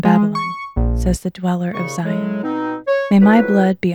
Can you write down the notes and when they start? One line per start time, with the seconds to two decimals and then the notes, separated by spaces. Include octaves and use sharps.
0.05 G#3
0.35 C#6
0.76 A#1
1.74 D#2 A#2 C#3 C#6
2.03 A2 C#3 F#3 G#3
2.43 B2 C4 D#4
2.87 C#5
3.20 F2 F#3 E4 B4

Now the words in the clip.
Babylon, says the dweller of Zion. May my blood be